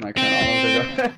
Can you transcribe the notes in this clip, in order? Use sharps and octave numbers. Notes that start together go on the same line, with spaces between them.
C4